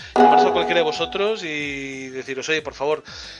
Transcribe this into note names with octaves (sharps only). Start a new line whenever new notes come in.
B3 G#4 F#5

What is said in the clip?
llamaros a cualquiera de vosotros y deciros, oye, por favor,